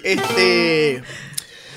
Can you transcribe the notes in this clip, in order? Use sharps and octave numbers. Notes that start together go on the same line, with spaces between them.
G4
A4
A#3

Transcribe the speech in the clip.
Este.